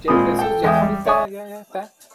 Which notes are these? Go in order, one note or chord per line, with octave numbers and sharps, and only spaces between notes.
A#2 G#3 C4 F4 B5 D#6
A4 G5
E2 G#3 E5 G5 D#6
G3
C#5 D5 E5 G#5 C#6 D#6